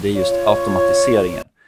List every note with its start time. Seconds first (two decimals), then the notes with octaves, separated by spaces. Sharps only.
0.15 F4 C#5